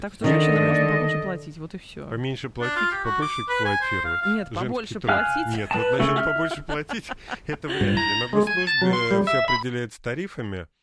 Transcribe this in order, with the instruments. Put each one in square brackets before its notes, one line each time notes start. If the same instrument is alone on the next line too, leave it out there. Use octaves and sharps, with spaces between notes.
[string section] D3 [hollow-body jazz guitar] D#3 [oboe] D#5
[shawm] D4
F4
G4
F#4
D6
B4
G#5
C5
F5
F5
[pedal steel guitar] F5 G#5 F6 F#6
B4 A5
C#3 A3
E5 F6
[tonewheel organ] G2
A#5
G#3
G#5
A5
F#3
C6
G3
E5
B5